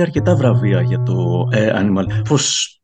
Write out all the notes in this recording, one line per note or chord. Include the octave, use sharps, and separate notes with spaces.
G#2
A2
A#2
B2
G#2
A2